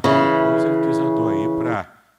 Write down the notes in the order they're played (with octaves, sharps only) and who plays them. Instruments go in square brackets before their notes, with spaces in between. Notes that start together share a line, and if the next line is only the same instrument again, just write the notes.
[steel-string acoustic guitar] C#3 E3